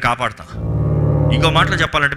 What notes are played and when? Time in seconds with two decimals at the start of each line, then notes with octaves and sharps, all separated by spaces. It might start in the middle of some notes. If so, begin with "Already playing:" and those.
0.52 A1 D2